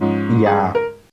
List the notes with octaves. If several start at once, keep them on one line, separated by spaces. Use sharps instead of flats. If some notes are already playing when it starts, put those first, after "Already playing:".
Already playing: G#2 F3 G#3 C#4
G#4
A#4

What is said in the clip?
యా.